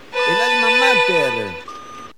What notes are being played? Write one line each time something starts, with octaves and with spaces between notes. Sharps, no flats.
B4 A5